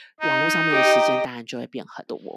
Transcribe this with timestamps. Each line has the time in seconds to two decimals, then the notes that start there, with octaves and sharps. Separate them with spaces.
0.20 D#4
0.71 G4 D#5